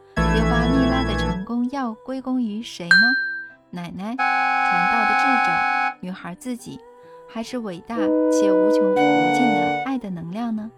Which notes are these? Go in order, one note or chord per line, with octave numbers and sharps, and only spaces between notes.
A#1 E3 A3 E5 G#6
G6
C4 F#5 G#5
D#4 B4
D3 A#3 D4 F#5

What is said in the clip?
柳巴密拉的成功要归功于谁呢？奶奶、传道的智者、女孩自己，还是伟大且无穷无尽的爱的能量呢？